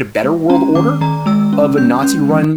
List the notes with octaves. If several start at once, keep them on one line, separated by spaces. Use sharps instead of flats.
G#3
C#4 A#5
D#3 D6
D#3 A#5
G#3 E6
C#4
G#3 G6
C#4 G6
E3